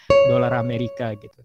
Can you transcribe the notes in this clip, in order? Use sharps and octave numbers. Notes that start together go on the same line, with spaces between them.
C#5